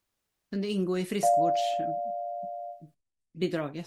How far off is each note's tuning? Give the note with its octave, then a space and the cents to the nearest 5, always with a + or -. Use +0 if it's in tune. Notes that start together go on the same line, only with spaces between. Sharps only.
D5 +0 F5 +0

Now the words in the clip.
Men det ingår i friskvårds friskvårdsbidraget?